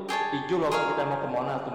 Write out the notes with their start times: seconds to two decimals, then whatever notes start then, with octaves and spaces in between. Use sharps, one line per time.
0.09 G4 G#4 C#5 A5
0.72 G#4 A#4 C#5 F5